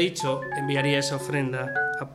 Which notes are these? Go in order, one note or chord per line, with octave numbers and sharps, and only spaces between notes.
A5
C5 C#5 C6
F#4 A6
G#5 G#6
F#4
A5 A6
C#5
C#5
F#4
F#4
C#5
G#6
A4 F#5 F#6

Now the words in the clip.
dicho, enviaría esa ofrenda a